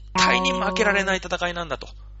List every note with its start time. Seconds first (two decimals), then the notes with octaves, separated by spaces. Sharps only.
0.15 F#3 A#5 C#6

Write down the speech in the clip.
対に負けられない戦いなんだと。